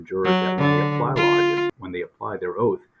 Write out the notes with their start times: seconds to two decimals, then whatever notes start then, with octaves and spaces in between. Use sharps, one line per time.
0.24 F#3
0.58 D3
1.16 F4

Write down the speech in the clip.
jurors that when they apply logic, when they apply their oath,